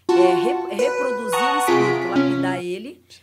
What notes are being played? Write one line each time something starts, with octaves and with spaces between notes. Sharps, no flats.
F4 F#4 F#5 A5
B4
F#5 A5 A#5 C#6 D#6 F#6
C3 F4 G#4 B6 D7
C#4